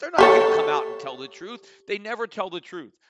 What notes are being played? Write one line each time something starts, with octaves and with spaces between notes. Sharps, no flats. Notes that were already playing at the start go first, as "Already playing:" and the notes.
G4 A4 C#5